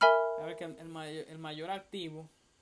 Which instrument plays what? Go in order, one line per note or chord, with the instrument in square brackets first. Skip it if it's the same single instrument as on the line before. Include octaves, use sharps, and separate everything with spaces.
[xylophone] A#4 E5 G#5 B5 F6